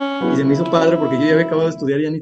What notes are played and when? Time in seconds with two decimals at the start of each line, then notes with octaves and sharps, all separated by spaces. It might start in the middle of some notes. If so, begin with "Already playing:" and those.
Already playing: C#4
0.20 F#3 B3 E4 G#4
0.46 C#3 E4
0.73 E3 C#4 F#4
1.00 C#3
1.28 E3 C#4 F#4
1.54 G#3